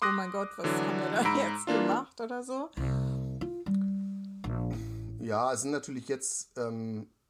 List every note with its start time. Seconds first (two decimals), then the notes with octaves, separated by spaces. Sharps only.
0.02 C6 D6 D#6 F#6 A#6
0.64 D3 E3 F#3 D4
1.25 G#2 A#5 B5 E6 D7
1.67 E3 A#3 D4 F4
2.77 C2
3.41 F4
3.66 G3
4.44 A#1
4.73 A1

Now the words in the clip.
oh mein Gott, was haben wir da jetzt gemacht oder so? Ja, es sind natürlich jetzt, ähm,